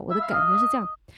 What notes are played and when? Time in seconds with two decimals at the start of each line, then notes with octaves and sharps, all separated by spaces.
0.10 E5
0.21 F5
0.32 D#5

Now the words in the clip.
我的感觉是这样，